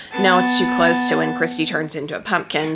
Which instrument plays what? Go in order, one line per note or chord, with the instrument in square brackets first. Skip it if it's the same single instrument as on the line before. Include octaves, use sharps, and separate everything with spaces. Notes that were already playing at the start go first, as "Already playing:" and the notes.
[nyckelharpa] B3 A5